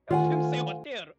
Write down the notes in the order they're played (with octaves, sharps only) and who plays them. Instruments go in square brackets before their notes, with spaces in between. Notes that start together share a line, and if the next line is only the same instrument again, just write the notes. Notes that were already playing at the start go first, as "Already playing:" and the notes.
[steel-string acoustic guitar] D2 F#5 G#5 [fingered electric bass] D#3 [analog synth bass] F4